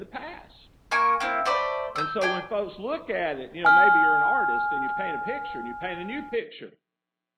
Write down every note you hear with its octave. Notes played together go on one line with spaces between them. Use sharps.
A#3 A#4 G#5 C#6
A#3 C4 E4
A3 C5 D5 B5
E6 G6
D4 G5 G#5
G#5 F6